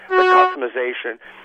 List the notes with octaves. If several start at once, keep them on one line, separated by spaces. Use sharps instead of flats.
F#4